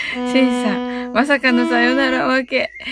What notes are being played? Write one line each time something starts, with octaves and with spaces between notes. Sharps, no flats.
B3
E4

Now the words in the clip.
しんさん、まさかのさよなら負け。